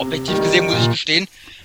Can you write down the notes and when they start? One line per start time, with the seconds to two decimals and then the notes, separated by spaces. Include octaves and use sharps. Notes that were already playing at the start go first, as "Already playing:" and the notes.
Already playing: C3
0.28 D#3 G3
0.72 A#2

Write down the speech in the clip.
objektiv gesehen muss ich gestehen,